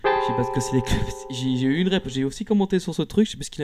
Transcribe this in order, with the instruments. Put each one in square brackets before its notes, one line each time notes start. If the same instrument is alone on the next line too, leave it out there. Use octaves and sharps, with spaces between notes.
[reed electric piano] G4 G#4 C5 G5 A5 B5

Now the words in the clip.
Je sais pas ce que c'est les clubs. J'ai eu une réponse, j'ai aussi commenté sur ce truc, je sais pas ce qu'il